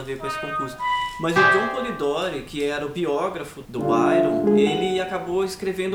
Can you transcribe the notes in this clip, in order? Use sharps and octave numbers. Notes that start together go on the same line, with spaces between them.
D#4
B5
G4 G#4 C5 D5 E5
D3 G3 F4
E5
G#3 G#4
D#2 F#5 F#7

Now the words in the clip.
a ver com esse concurso. Mas o John Polidori, que era o biógrafo do Byron, ele acabou escrevendo